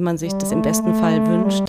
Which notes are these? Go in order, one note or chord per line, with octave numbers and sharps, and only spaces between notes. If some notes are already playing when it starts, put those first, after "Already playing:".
G3
A3
A3
G3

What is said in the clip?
man sich das im besten Fall wünscht,